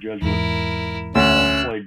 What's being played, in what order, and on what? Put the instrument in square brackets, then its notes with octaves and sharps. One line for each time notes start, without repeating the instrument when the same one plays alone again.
[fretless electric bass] E2 G#2 [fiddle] E4 A#4
[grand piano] D2 [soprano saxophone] C#4 [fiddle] E6 F#6